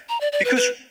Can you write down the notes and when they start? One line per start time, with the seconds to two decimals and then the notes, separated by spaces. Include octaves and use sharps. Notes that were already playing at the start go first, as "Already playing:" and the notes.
0.09 A#5
0.21 D5
0.32 D5
0.44 B4
0.56 B4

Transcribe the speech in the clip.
because